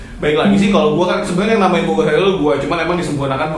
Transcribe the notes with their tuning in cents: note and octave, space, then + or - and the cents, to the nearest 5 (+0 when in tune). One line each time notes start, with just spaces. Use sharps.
G3 +35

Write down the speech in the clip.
baik lagi sih kalau gua kan sebenarnya yang namain Bogor Lalu gua cuman emang disempurnakan